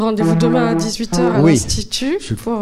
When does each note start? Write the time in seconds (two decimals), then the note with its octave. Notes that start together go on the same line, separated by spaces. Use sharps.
0.20 E3
1.12 F3